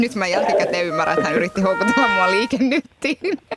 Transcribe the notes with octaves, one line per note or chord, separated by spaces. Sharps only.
D#5
A#4